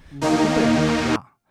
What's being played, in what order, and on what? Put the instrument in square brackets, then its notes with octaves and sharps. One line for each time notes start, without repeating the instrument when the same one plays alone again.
[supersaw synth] D#2 D#3 A#3 D#4